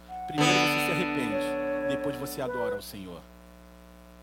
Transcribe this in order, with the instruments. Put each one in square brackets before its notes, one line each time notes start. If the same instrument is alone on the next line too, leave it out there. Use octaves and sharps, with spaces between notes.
[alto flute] F#5
[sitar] D3 B3
[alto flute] C#5
B4